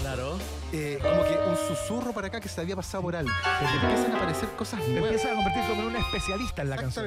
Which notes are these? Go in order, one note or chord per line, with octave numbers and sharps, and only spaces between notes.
D#4 D5
C#6 F6 G#6
G4 C#5 F#5 A5 F6 F#6
A5 C6 D6 G#6 A#6
B3 C4 D#4 E4 F#4 A#4
G4 G#4 C5 E5
A4
G5
F4
D#6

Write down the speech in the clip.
Claro. Eh, como que un susurro para acá que se había pasado por algo. Y empiezan a aparecer cosas Te nuevas. empiezas a convertir como en un especialista en la canción.